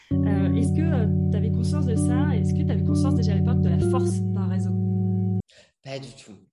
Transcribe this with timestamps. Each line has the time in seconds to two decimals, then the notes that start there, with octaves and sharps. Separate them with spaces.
0.11 F#2 D3 F#3 C#4
1.96 D4
2.89 D4
3.81 G#2 F#3 F4